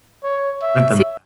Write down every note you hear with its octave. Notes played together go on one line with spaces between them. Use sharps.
C#5
E5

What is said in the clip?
cuéntanos.